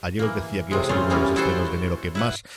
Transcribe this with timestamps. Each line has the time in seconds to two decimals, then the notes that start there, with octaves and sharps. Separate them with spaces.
0.19 E3 A#3
0.71 A2 C3 G#3
0.89 A#2 G3 A3 C4 C#4 F4
1.10 E3 G3 A#3 B3 C#4
1.36 E4 F#4 A4 B4 C5 G5
2.15 E4 B4 F#5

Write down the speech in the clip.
Ayer os decía que iba a ser uno de los estrenos de enero que más